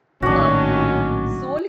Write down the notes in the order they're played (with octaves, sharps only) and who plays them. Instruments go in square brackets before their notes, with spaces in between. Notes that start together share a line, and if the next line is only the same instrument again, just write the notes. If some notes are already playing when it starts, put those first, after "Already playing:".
[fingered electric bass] A#1 A2 [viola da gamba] D#3 F#3 [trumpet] C#4 [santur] D4 F#4